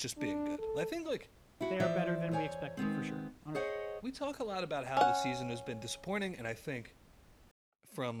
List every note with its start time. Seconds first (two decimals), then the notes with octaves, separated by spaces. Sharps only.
0.18 D4
0.59 A4
1.61 E4 F#4
1.80 E3 F3 C5 D5 E5
2.31 E2 C5 C#5 G#5
2.77 D#3 G#3 B3 C4
3.55 G#4 C5 C#5 D#5 F#5
4.97 C#4 F#5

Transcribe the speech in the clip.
just being good. I think like They are better than we expected, for sure. 100%. we talk a lot about how the season has been disappointing and I think from